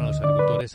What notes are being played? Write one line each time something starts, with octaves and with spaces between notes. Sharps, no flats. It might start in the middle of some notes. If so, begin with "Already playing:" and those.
Already playing: D#2 D3 D#5
D2
D3 D5
B4